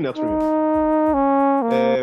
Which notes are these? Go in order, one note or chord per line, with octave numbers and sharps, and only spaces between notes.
D#4
C#4
A#3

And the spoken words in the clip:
Neto primeiro. É,